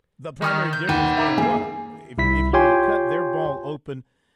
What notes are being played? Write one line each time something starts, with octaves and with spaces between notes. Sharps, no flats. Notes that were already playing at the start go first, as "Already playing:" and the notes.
D#3 C#6 D#6 F6
G6
D#2 D#4 B4 F#5 G5
E5 A#5 D6
D#3 A#3 G#4 C7
C2 E4 B6
F4 G4 C#5 G5 G#5 C6